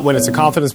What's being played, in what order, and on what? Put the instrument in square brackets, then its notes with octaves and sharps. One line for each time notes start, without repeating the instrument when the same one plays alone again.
[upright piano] B1 B2 F#3 B3 E4 [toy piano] A4 C#5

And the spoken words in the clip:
when it's a confidence